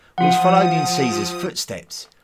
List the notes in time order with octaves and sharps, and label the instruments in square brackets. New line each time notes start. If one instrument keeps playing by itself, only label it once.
[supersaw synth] F3 D#6 [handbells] F4 F#5